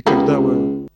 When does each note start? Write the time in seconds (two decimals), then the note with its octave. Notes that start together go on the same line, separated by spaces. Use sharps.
0.07 C#2 G3 A#3 B3